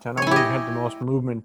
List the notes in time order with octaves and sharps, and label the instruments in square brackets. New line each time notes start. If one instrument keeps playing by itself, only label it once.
[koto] C#5
G#5
E4
G4
D#5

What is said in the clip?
10. I mean, we've had the most movement